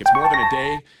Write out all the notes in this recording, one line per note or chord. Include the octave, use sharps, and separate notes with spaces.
G5
C#6
A5
A#6
A5